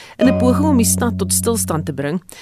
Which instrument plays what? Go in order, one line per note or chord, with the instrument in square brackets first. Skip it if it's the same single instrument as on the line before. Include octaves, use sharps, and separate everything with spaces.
[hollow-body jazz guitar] F#2 D#5